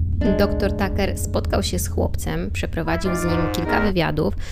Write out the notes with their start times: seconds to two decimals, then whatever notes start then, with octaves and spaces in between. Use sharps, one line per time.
0.21 G#3 D4
2.86 E4
3.04 D2 D#4 F4 D5
3.26 G#2
3.65 E2 D#4 A#4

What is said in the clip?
Dr Tucker spotkał się z chłopcem, przeprowadził z nim kilka wywiadów